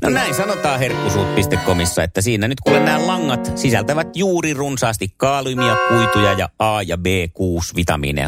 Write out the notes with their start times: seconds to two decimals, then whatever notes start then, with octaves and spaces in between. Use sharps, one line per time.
0.12 F#3 F#4 C5 D#5
0.89 D3 B3 F4 A#4 B4
1.53 F2 F#5 B5 F#6
2.66 F#3 A#3 G#4 C5
5.57 F#4 C5 F6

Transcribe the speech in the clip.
No näin sanotaan herkkusuut.comissa, että siinä nyt kuule nämä langat sisältävät juuri runsaasti kaaliumia, kuituja ja A- ja B6-vitamiineja.